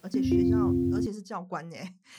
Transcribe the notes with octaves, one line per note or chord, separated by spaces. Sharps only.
C4
F4